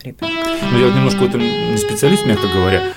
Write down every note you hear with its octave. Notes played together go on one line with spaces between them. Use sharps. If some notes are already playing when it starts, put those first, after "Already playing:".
E4
G3
G#4
G#4
F#4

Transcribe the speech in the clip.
ребенка. Ну, я вот немножко в этом не специалист, мягко говоря.